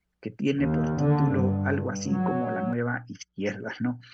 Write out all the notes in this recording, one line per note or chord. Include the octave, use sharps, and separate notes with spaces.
D#2
D3
G2
F#3